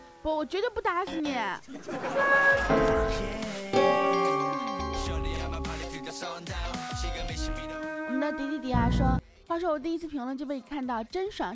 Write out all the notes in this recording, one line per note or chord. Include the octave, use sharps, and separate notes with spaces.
C#5
D#3 A3 C4 C#4 E4
C#4 G4
B3
D#4
F1 A#1 B4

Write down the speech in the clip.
不，我绝对不打死你。我们的迪迪迪啊说，话说我第一次评论就被你看到，真爽！